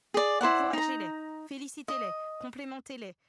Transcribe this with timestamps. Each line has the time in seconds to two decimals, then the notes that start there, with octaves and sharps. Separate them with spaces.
0.14 G#4 D5
0.41 E4 C5 D5 F#5
0.73 D#4 A#5
1.88 D#5